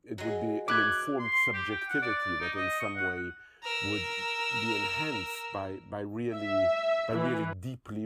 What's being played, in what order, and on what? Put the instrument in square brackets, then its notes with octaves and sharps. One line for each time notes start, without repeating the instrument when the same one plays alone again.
[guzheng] F#3 G#3
[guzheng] B4 C#5 E5 [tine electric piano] D6 F#6 G#6
[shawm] C6
G4
G5
F#5
D5
D#4
D#5
C#6
F#5
[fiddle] A#4 E6
[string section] E5
E3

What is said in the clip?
it would be an informed subjectivity that in some way would be enhanced by, by really, by really deeply